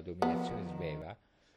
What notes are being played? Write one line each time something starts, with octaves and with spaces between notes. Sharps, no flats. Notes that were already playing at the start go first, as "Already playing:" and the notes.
F3 B3
D#3